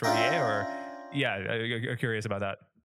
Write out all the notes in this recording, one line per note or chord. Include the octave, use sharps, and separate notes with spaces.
C#4 D4 F4 E5 G5 A#5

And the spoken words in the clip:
for EA? Or yeah, curious about that.